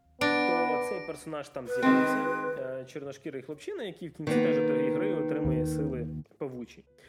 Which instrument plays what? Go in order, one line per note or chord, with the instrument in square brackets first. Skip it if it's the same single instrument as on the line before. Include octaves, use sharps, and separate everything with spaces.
[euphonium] B3 [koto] D4 [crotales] A#6 D7
[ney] B4
[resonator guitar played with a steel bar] D#3 G#3 C4
[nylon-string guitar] D#3 A#3 B3
[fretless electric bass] D#2